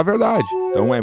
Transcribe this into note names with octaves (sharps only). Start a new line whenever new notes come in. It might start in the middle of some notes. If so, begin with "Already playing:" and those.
C#6
A5
F#4
C5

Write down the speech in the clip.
a verdade. Então é